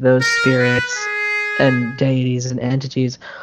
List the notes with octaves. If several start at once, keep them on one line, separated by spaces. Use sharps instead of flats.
A#4
B4
G#4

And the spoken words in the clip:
those spirits and deities and entities